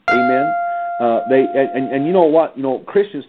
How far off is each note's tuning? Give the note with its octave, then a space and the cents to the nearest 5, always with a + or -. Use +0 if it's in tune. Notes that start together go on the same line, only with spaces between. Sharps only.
F5 -10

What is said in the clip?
amen. Uh, they and, and you know what? You know Christians